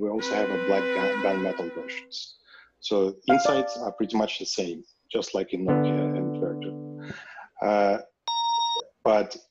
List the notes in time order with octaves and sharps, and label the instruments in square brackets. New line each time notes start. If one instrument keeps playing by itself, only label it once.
[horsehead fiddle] C4 B4
[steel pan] F5
D5
[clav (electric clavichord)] D3 B3
[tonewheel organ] A#5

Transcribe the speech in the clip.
we also have a black gun, gunmetal versions. So insides are pretty much the same, just like in Nokia and Vertu. Uh, but